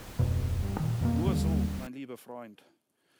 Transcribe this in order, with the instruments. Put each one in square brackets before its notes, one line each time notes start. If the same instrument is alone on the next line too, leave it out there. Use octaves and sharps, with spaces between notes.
[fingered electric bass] D1 F2 B2
G2
A#2 D#3
F2 B2 F#3 A#3
D#2 D3 G3 A#3